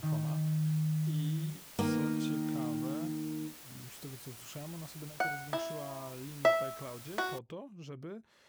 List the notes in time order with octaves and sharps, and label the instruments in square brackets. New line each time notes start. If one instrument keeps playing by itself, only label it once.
[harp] D#3
[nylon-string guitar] D#3 A#3
[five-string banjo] F#5
E4
E5
F#4